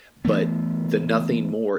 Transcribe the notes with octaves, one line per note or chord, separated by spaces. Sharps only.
E3 A3 B3